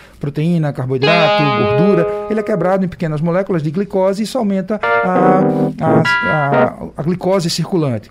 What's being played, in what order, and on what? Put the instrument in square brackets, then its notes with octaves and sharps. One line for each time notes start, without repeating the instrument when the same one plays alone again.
[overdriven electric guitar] G#4 D#5
[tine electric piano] A#4 D5 F5
D#3 G3 B3 C4
A#2 C#3 E3 A3 A#3
B5 F6 G#6 B6
G#3 A#3 B3 A#4 D#5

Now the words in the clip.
proteína, carboidrato, gordura, ele é quebrado em pequenas moléculas de glicose e isso aumenta a, a, a, a glicose circulante.